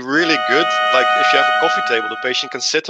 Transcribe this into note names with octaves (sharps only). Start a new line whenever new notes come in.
D#5 F#5